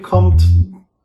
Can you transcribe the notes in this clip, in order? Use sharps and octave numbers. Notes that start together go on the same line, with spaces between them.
G2
F2
E2
F2